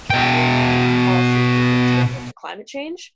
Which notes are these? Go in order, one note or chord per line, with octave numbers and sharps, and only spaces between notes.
B2 G5